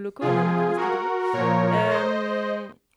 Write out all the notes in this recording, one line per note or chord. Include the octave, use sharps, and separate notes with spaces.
C3 F3 F4 G#4
F#4 A#4
A#2 F3 A#4 C#5
C5 D#5